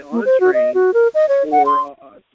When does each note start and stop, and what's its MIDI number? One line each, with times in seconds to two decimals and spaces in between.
0.12 0.20 58
0.25 0.40 72
0.40 0.51 66
0.54 0.73 75
0.74 0.93 66
0.94 1.08 70
1.15 1.26 75
1.29 1.43 73
1.52 1.62 78
1.66 1.80 84